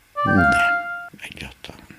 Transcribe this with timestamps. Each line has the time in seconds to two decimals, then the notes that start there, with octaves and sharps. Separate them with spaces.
0.17 D5
0.27 G5
0.37 F5